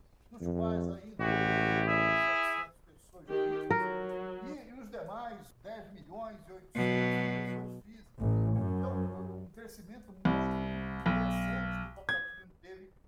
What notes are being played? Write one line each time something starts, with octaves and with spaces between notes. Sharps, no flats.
F2
A1 E4 F#4 G4
E4 G#4 E5
D#3 G4
F#3 A#4
B2 F#3
A1
F#2
C2
B1
G#6